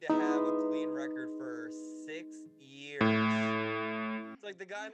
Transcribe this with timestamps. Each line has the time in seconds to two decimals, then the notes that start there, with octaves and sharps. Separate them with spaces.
0.10 G#3 B3 D#4 E4
3.01 A2